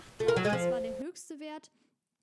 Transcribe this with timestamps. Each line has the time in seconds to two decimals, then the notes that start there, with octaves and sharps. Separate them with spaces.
0.20 A3
0.28 A#4
0.37 F#3
0.45 G#3
0.53 F3